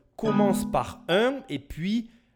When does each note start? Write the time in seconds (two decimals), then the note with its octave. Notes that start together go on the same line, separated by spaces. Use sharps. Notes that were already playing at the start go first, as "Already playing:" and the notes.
0.25 D3 G#3 B3 G#5
1.10 G5